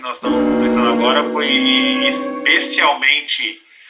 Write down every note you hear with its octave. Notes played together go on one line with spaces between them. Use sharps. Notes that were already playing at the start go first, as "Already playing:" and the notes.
A#3 D4 D#4 F#4 B4
C4 C#5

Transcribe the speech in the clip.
nós estamos completando agora foi especialmente